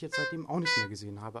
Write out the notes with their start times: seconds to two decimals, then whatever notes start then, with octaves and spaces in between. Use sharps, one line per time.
0.13 C5
0.65 B4